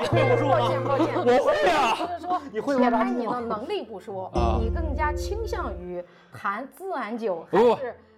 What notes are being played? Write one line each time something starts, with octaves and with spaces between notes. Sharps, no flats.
A#2 C5
B3
A#1 D#2 F#3 F4 C5 D5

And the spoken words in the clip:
你会武术吗抱歉抱歉，我会啊。就是说，你会撇开你的能力不说，啊。你更加倾向于谈自然酒不还是